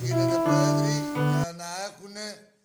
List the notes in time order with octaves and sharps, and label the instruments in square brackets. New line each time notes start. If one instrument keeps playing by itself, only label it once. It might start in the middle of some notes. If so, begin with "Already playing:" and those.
Already playing: [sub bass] B2
[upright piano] E4
E4
[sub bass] D3 [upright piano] D4
[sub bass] D3 [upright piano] B3